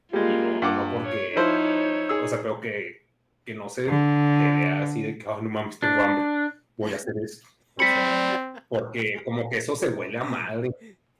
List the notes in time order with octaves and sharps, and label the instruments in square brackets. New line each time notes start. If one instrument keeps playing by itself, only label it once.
[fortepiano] G3 G#3 [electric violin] A#3 F4
[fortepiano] G2 F#5 D6
[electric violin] C#5
[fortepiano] F3 E4 C5 [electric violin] D#4 C#5
[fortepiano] G#4 E6
[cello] D3
[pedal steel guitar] D4
[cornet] C4 [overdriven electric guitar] D5 B5 [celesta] B6 C#7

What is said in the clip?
Y no, no porque o sea, pero que, que no se te vea así de que, oh, no mames, tengo hambre, voy a hacer esto. O sea, porque como que eso se huele a madre,